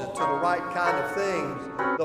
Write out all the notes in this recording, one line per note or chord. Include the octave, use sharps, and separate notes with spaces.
D#4 C#5 F5 C#6
A4 C#5 F#5 A#5
C4 C#4 F#4 B4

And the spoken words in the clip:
it, to the right kind of things, the